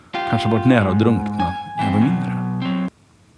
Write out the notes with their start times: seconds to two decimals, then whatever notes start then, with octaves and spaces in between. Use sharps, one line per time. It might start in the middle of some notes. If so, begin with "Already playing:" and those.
0.15 F4 G4
0.81 G#2
1.40 G#5
1.79 E3 C4
2.01 B2 F#3
2.62 F#3 C4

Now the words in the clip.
kanske varit nära att drunkna när jag var mindre.